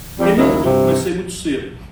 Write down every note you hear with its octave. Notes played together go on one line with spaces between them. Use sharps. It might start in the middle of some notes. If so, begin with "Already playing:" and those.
F2 G3
D#2 C#3 F#3 D#4 E4 A#4
G2 C3